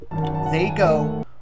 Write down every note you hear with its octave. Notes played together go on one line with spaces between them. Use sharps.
G#1 F#2 D#3 A5
F#5
A5
F#5
G#5
G#5
D#2 D#3 A3 F#5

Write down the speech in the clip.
they go